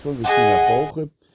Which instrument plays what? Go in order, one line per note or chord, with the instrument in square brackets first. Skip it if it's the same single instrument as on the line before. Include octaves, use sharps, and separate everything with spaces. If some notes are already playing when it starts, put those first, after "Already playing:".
[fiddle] G#4 D#5 [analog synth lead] F#5